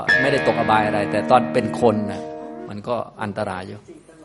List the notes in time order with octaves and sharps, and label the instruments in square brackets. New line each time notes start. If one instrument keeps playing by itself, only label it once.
[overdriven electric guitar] A#3 D#4 [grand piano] G#6 [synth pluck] A6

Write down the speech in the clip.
ไม่ได้ตกอบายอะไร แต่ตอนเป็นคนนะมันก็อันตรายอยู่